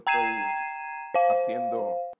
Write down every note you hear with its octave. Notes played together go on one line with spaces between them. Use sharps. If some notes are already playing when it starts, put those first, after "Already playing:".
G5 A#5 G#6 C7 D#7 E7
C5 F5